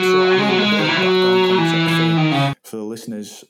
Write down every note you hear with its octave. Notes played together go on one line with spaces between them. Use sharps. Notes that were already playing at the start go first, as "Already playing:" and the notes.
Already playing: F#3
G#3
F#3
G#3
D#3
E3
F#3
E3
E3
D#3
C#3